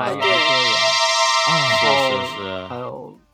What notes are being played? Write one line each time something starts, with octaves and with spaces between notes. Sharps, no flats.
E5 A#5 C6 D6